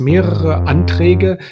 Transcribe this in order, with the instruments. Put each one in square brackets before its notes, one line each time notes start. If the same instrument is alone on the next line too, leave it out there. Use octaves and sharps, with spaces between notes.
[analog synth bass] F#2
G#2
F#2
F2
F2
F#2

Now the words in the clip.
mehrere Anträge,